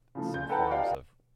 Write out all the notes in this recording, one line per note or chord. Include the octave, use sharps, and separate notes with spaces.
C#3 F3 A3
G6
A4 B4 F#5 G5 A5 A#5
G4 D5 D#5 F5 G5